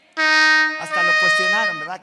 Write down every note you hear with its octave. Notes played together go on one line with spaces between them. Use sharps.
D#4
D#5